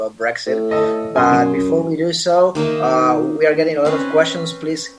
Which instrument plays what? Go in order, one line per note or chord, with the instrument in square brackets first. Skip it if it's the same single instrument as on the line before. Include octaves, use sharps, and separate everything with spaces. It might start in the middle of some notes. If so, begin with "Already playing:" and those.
[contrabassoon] A2
[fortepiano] A4 D#5
[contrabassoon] F#2 [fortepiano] G#5 C6 D#6
[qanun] D#3 A#3 D#4 E5
C4 C#4 B4